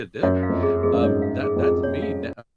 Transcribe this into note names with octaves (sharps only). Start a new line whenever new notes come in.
F#2 C#5
F5
F2
G#4
F2 G#4
F#2
G#2 C#5
F5
G#4
F2
G#4
C#5
F5